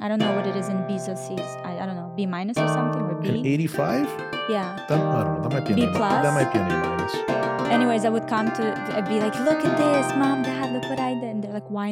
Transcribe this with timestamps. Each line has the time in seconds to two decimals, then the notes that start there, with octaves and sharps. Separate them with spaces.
0.20 C3 F3 A#3 D5
1.37 D#5
2.56 D#3 A3 D5
3.74 G4
3.89 F4
4.04 A4
4.19 C5
4.33 D5
4.63 G5
4.77 A5
4.92 D#3 G3 A#3
5.51 F5
5.66 F5
5.81 D#5
5.95 A#4
6.10 C4
6.40 F4
6.54 F4
6.70 G4
6.84 A#4
6.99 A#4
7.14 A4
7.28 C3 G3 A#3 C5
7.43 A#4
7.59 C4
7.65 D4
7.73 D#4
8.37 G4
8.47 F4
8.61 D4
8.76 D4
8.91 C4
9.06 D4
9.21 C4
9.35 D4
9.50 D#4
9.65 C3 F3 A#3 F4
9.80 D#5
9.94 G5
10.09 A5
10.23 G5
10.44 A5
10.63 A#5
10.83 A5
10.97 A#5